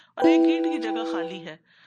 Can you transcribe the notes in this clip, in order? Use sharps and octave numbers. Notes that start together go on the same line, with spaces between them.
E4 B4 G5